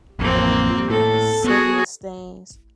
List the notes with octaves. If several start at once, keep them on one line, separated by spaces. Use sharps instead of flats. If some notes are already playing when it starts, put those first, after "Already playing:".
A1 F2 A#3 C4
A2 A4
B3 F#4 G#4